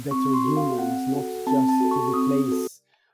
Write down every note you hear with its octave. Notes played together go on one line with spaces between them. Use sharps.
C4 C#6
C6
F#4 A4
F5
C4 F#5
F#4 A4
C4 A5
A5
F#4 A4
C#6
C4 D#6
F#4 A4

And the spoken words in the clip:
better humans not just to replace